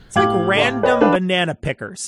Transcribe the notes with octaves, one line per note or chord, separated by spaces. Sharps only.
A2 G4 F5 D6 G#6 F#7
B4 C#5 D#5 G5
D4 B4 F5 G5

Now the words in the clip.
It's like random banana pickers.